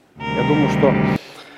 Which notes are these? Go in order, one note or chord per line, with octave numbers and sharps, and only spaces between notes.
D2 C3 D#3 G3 A#4